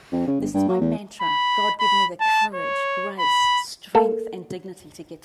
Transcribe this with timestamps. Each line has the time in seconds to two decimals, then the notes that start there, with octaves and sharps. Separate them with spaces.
0.12 F2
0.27 C#3
0.40 G1
0.54 G2
0.69 F#3
0.81 E2
1.21 B5
1.80 B5
2.20 A5
2.54 C#5
3.20 B5
3.95 A#3 A4